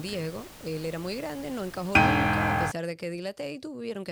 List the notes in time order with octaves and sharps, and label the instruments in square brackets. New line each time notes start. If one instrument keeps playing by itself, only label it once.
[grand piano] E1 G#2 G5 D#7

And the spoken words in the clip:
Diego. Él era muy grande, no encajó nunca, a pesar de que dilaté y tuvieron que